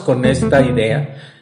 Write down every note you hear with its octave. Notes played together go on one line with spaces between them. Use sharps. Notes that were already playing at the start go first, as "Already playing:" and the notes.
E1 E2 B2 A3
A3
B3
D3